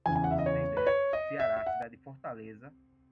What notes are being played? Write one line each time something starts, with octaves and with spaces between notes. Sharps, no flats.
E2 C#3 E3 G#5
G#5
F#5
E5
D#5
C#5
B4
C#5
D#5
E5
E5
F#5